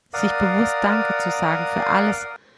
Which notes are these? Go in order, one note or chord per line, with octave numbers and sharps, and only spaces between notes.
A#4 D5 F5 F#5 D#6